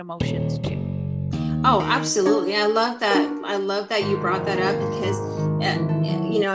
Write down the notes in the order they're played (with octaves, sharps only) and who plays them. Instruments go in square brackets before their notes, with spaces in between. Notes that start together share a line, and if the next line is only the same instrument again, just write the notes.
[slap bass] D#1
F#1
D#2
D#3
[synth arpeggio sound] D4 F#4 C#5
D4 F#4 A#4
[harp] G#1
C2
F1
A#3
G#1
G#2
D#3
E3
A4
F#3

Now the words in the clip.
emotions too. Oh, absolutely. I love that. I love that you brought that up because, uh, you know,